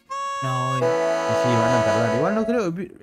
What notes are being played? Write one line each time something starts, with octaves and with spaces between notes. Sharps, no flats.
C#5
E3 A3 B3 C#4 B4 E5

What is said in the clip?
No, obvio. Y sí, van a tardar. Igual no creo.